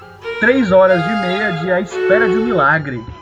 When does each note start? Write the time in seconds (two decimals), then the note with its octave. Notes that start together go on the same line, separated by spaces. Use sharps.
0.22 A#4
0.89 G#4 F5
1.90 F#4 A4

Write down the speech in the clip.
três horas e meia de A Espera de um Milagre,